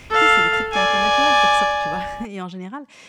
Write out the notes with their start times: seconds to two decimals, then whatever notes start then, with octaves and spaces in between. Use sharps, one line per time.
0.10 A4 F5
0.72 D5 G#5